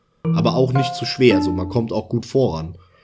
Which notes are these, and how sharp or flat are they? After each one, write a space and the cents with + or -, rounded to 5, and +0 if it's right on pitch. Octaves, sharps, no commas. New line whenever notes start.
E3 +0 A#4 +0 D6 -10
C5 +0 F5 +20 C6 +0
D4 +0 A5 -20 E6 +0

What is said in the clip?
Aber auch nicht zu schwer, so man kommt auch gut voran.